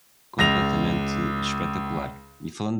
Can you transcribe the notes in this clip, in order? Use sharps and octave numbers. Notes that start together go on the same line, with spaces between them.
C#2 A#6 F7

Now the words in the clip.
completamente espetacular. E falando